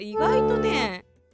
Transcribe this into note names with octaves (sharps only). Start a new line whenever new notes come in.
D2 A4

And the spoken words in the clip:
意外とね、